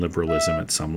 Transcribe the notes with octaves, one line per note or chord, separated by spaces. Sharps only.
E5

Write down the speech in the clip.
liberalism at some